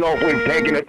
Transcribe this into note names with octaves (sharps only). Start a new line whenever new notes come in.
A#4
A#3
A3